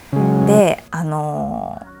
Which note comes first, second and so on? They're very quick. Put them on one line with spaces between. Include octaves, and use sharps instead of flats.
C#3 G#3 F#3